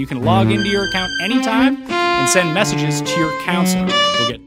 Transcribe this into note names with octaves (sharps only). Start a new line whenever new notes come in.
A2
G6
C4
F4
D3
C5
F#3
D5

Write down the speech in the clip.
you can log into your account anytime and send messages to your counselor. You'll get